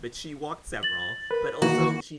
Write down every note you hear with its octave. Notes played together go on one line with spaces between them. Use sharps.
A6 F#7
A#4 B4 B5
D#3 E3 A#3 F#4